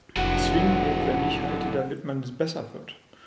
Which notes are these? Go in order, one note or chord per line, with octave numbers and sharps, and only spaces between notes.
F1 A#1 A2 F#3 F#5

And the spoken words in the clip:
zwingend notwendig halte, damit man besser wird.